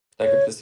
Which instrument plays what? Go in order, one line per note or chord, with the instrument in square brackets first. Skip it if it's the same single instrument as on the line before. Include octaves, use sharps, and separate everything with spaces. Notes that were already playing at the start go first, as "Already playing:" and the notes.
[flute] C#5